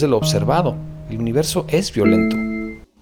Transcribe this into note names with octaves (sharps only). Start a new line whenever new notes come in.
D#3
A3 E4 C7